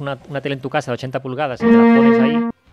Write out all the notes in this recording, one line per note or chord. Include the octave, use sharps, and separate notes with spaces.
A#3